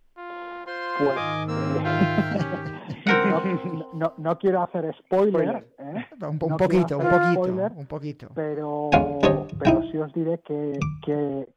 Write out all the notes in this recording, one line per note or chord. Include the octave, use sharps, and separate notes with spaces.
F4
F4 C5 C6
G#2 D#3 D#5 G#5 D6
A#3 C4 E6
F4 E5 F5 G5
C#4 G4
C4 A#4 F#5
F4
E2 G#3 C#4 F5 F#5 G#5
G3 D4 G4 C5 C#5 D#5
D#4 E4 G5
D6